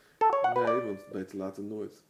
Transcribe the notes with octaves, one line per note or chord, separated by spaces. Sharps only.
A4
C#5
F#5
B4
D5